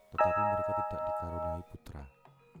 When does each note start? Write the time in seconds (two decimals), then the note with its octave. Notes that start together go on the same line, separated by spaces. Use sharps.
0.18 D#5 G#5 A#5 E6